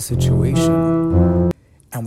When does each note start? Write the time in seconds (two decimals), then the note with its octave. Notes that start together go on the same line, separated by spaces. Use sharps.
0.12 F1
0.56 E3
1.11 F2